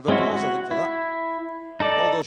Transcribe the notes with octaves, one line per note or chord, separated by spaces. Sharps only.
G#3 C4 C#4 E4 F#4
F#4
E4
D#4 A4 D5